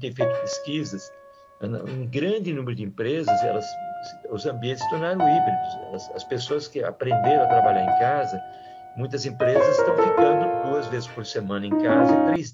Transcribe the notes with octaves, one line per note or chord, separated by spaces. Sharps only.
C#5
F5
A5
F#5
F5
F#5
F5
F#5
F5
F#5
D#5
C#5
C5
A#4
A#4
A4
F4
D#4
C#4
F4
D#4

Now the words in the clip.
tem feito pesquisas, em grande número de empresas, elas, os ambientes se tornaram híbridos. Elas, as pessoas que aprenderam a trabalhar em casa, muitas empresas estão ficando duas vezes por semana em casa e três